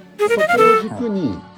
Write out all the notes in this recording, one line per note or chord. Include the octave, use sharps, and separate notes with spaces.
G#4
A#4
D#5
F5
A4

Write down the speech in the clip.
そですね。そうこを軸に